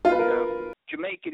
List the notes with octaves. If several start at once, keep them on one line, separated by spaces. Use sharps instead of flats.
F4
B4
A#4